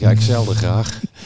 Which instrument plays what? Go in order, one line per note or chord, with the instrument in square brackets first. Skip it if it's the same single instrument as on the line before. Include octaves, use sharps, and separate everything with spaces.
[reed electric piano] A2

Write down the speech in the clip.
Ja, ik zeilde graag.